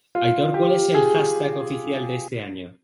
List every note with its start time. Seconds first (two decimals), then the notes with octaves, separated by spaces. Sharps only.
0.15 F4
0.54 G4
0.94 G#4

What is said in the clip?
Aitor, ¿cuál es el hashtag oficial de este año?